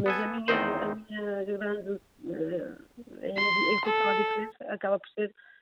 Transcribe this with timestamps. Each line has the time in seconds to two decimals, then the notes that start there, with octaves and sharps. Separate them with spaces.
0.06 B3 A4 G#5
0.48 E2 D#3 C4 D#4 C5
3.37 C6
3.85 A4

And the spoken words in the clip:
Mas a minha, a minha grande, em, em, relação à diferença, acaba por ser